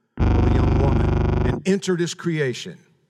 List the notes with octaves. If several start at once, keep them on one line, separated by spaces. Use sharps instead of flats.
G1 D2